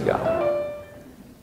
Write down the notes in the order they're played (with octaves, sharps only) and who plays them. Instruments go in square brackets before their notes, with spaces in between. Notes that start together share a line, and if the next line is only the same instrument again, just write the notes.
[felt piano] E5
F4
D5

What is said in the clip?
God.